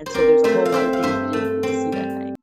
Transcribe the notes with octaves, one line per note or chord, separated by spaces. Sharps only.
C5
C4 A#4 D5
A3 C5 E5
F5
C4 C5 E5
F5
G2 C5 E5
A3
C4
G3